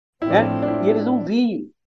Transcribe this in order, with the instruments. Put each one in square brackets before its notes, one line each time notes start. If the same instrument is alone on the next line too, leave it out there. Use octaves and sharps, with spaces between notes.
[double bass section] A2 F3 C4 [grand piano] E4
[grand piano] D4
E4
D4
E4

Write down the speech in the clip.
né? E eles não vinham,